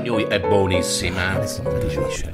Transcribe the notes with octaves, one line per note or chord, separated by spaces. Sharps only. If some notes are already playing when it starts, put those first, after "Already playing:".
Already playing: D3 F#3 A#3 C#4 D#5
B4 C#5
A4 B4
B2 G#3 B3 D4 B4 C#5
C#5 D#5
D3 F#3 B3 B4 C#5
A#4 C5